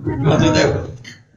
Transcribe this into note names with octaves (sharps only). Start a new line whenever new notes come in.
D#4
C#4
G#4
F4
D#4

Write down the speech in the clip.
Maksudnya